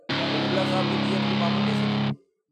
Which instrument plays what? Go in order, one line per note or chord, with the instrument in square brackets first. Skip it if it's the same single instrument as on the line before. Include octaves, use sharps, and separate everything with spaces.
[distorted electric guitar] C#2 G#2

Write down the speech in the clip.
شاہ ولی اللہ صاحب کی نیت کوئی معمولی سی تھی۔